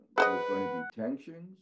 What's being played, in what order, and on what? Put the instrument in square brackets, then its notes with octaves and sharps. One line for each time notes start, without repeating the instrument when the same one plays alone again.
[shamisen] G#4 C5 D#5 [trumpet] B4 [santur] F#5